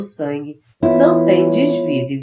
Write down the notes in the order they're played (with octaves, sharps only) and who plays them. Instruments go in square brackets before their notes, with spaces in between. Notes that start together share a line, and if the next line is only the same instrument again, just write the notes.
[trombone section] E3 [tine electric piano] B3 F4 [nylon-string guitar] E4 [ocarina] C#5